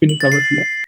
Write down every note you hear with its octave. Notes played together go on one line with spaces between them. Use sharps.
F#7
A6
C7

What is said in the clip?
भी नहीं cover किया